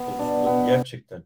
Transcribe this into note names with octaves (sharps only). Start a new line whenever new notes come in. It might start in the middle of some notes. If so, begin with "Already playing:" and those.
Already playing: B3
B2 D4
B2 B3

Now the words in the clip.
konusunda gerçekten